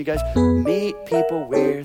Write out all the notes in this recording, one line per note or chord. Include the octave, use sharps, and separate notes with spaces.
A#1 E5
F2 B3 G#4 B4
G#4 D5
A#4 E5 F#5
C4 D#4 G4 A4 C#5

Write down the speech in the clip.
You guys meet people where